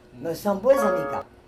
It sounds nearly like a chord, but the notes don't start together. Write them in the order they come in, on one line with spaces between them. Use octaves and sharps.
C#5 A#3 G#4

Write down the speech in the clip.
Nós somos boas amigas.